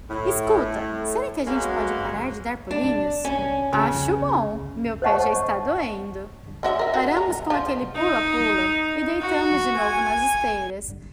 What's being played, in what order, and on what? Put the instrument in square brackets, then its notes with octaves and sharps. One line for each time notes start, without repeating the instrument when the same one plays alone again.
[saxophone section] A2
F#3 G#3 A#3 B3 C#4 F#4
[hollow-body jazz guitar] D4
C#4
C#3
[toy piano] C5 C#5 D#5 F#5 A5 C#6
[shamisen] D3 F#4 E5
A#4 E5
F#4
A#5
F3
[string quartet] D#4
F#4
G#5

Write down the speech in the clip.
Escuta, será que a gente pode parar de dar pulinhos? Acho bom, meu pé já está doendo. Paramos com aquele pula-pula e deitamos de novo nas esteiras.